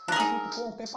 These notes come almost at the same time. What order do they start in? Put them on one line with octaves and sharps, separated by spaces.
D4 A#4 G#4 D#4